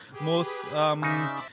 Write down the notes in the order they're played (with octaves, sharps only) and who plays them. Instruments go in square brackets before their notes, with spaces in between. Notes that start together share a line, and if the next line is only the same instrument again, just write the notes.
[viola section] G4 G#4 B4
[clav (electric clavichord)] C#3 D#4 [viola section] C5 D5 E5